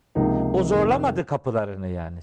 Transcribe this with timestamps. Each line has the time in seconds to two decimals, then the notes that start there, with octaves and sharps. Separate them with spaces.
0.15 C#2 C3 F3 A#3 D#4
0.72 F2 C3 D#3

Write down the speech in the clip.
O zorlamadı kapılarını yani.